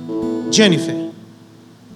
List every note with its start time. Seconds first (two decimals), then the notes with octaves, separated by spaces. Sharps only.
0.08 A2
0.39 A2
0.69 E3